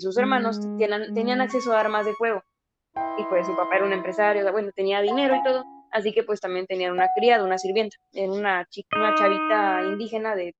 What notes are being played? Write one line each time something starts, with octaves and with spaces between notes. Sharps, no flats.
G#3
G#3
C#6
E4 B4 D#5 G5 C6
F#5 C6
C#4 F4 F5 G#5 B5
F#5
D#4 D#5